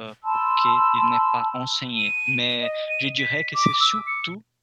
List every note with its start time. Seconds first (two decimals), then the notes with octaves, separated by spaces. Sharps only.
0.24 A5 B5 C6 E6
1.96 D#7
2.61 D#5
2.89 D#7
3.18 B6
3.54 D6
3.81 E6
4.07 C#7